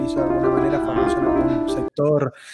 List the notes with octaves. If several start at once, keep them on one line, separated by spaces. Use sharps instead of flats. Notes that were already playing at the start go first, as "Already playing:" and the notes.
Already playing: D4 E4
D#4 F4
D#4 F4
F4 G4
E4 F#4
F4 G4
F4 G4
E4
D#4 F4
D4 E4
G4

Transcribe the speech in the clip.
hizo de alguna manera ah. famoso en algún sector,